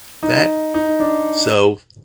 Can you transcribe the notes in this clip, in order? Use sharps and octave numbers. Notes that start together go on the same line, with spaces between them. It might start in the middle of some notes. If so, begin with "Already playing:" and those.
D#4
D#4
D4